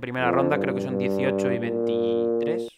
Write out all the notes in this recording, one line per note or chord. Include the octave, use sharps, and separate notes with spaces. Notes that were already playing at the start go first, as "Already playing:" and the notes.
F2
G2
G2
A#2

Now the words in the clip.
primera ronda. Creo que son 18 y 23.